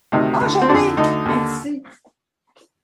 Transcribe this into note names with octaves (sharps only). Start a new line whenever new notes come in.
D2 C3 D#3 D#4
D2 D3
C4
F2 D3 D4
D2 D3 D#4
D#2 D3